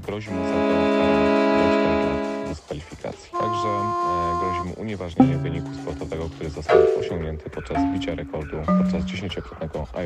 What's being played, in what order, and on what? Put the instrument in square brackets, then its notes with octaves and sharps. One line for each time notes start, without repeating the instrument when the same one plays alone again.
[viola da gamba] G#3 C#4 E4
[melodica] F4
[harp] C#3 E4 G4 [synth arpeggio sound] C4
[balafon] F#4 G4 A4 B4 D#5 F5
C#4 F5
F#3